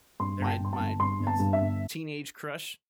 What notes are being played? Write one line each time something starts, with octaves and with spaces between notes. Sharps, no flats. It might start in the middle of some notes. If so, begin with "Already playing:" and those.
G2 C6
G1 A5
G5
G2 C6
A5
G1
G2 C6
G1
A5
G2
E5
G1